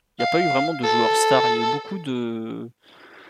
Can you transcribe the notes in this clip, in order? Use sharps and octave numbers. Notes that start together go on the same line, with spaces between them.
F5
A4